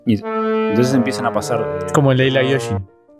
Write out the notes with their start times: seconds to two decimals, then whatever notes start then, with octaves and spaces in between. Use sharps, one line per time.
0.23 A3
0.81 G#2
1.35 D3
2.23 A#2